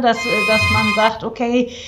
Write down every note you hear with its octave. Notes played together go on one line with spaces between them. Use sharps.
C6 D#6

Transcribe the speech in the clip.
Dass, äh, dass man sagt, okay,